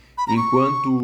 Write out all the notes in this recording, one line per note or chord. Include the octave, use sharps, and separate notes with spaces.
B5
A#5
C#6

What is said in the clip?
Enquanto